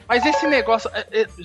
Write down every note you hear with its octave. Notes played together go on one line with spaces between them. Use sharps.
F#5
A5
C#5
C#5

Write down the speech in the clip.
Mas esse negócio, é- é-